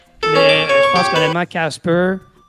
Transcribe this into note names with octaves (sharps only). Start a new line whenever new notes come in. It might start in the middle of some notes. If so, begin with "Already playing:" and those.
A4
C#4
D6
C#5
C#6
G4
B4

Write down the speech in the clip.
Mais euh, je pense qu'honnêtement, Casper,